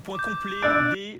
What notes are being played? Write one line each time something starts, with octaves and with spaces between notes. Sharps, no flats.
D6 G6
D4 D5 E6 F#6 A6 D7